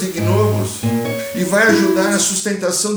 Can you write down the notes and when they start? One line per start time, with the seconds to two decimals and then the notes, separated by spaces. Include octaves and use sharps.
0.17 G#2
0.83 A#2
1.05 C#5
1.69 E4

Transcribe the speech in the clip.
de gnomos, e vai ajudar na sustentação